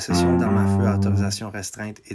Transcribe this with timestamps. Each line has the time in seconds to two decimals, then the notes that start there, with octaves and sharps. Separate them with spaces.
0.10 F2
0.46 G2